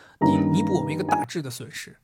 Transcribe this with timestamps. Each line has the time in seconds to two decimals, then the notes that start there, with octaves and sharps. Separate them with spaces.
0.21 G2 D#3 A#3 C#4 A#5
1.09 G#5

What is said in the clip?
你弥补我们一个大致的损失。